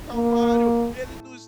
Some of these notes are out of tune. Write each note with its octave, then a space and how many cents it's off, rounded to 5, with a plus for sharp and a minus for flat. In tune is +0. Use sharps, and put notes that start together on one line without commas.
A#3 +10